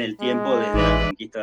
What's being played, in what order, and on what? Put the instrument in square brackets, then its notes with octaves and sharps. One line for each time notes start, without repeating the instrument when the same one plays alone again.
[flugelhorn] G#3
[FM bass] A1 [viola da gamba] E3 B4 D5 [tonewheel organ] D#4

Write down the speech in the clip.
el tiempo desde la conquista